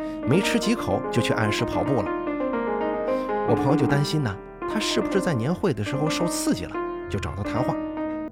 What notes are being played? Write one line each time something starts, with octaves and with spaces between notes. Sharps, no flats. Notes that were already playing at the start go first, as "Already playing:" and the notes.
Already playing: D#4
D4
A#3
D#4
D#4
F4
D4
C4
G#3
C4
D#4
F4
D#4
D4
D#4
F4
D4
C4
A#3
G#3
D#4
D#4
C4
G#3
D3
D3
D3
D#3
G3
F4
D#4
F4
D#4
D4
C4
D4
C4
D4
D#4
F4
D4
D#4
D#4